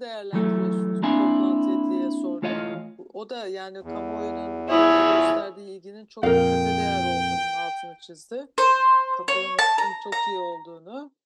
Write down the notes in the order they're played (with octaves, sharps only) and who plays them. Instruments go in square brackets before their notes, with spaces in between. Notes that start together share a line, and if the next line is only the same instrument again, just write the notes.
[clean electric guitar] E3 F#3 A3
A#3 C4 D4 E4 F5 G#5
E3 A3 F4 C#5 D#5 F5
[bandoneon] E2
[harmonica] F3 G#4 C#5 [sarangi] E4
[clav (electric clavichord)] F2 A#2 [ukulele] A#4 F5 [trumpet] G5
[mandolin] C5
C#5
A5
A#5
A#5